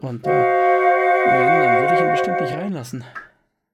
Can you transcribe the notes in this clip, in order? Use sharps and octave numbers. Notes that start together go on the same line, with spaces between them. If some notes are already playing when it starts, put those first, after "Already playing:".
F#4 C5 D#5 F5